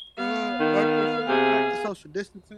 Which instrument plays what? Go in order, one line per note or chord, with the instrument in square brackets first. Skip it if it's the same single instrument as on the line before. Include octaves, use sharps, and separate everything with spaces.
[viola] B3 F5
[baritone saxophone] D#3
[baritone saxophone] C3 [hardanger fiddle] G#4